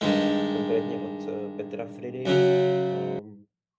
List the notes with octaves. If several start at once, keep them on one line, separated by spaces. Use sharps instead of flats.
G2 D#3 G#3
F#2 C#3 F#3